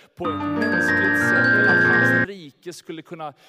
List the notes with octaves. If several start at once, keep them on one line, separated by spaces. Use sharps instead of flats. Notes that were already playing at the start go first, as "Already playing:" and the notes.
G2 D#6
D4
A#3
G#6
F3 G6
G2 A#6
D4 G#6
A#2 F6
G6
C4 F6
G6
G#3
G6
F3 G#6
A#2 G#6
A#6
C4